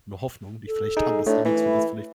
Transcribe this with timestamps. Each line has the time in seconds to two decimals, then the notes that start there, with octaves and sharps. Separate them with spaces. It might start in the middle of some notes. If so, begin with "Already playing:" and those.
0.67 A4
0.97 D#4 G#4
1.27 A2 A3 D4
1.45 E3 E4